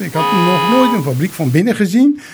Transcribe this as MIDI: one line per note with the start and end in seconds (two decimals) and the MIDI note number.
0.17 1.02 68
0.17 1.02 83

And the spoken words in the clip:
Ik had nog nooit een fabriek van binnen gezien.